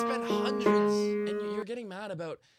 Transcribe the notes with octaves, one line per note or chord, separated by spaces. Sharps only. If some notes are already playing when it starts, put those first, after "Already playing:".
Already playing: A#3
G#3
G#3